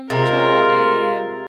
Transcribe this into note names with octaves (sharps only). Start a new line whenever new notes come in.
C3 G#3 F4 A#4 A#5 A6